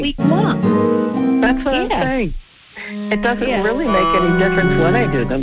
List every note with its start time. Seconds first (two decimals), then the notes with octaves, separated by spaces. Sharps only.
0.18 D#3 F#3 A3 C#4
0.63 G#3 A#3 D#4 A4 B4
1.13 C4 E4 G5
2.77 G#3
3.48 G3
3.86 E3
4.20 F3 G3 F#4
4.58 C#3 G3